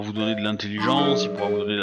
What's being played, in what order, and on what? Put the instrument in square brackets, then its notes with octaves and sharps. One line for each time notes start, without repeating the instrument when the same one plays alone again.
[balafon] C5 E5
F#3 D#4 A5 C6
F#3 D4 G#4 A4 B4 E5
G3
G#4 C5 D#5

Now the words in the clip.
vous donner de l'intelligence, il pourra vous donner de